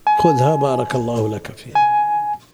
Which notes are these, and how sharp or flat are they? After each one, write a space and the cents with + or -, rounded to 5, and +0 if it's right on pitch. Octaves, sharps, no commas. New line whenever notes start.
G#5 +30
G#5 +10